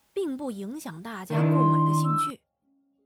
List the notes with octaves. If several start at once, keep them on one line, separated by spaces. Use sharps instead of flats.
D#3 D4 E4 A#4
C6
E6